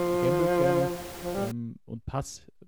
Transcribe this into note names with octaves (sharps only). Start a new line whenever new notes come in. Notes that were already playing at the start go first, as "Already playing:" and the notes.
Already playing: F3
F3
G3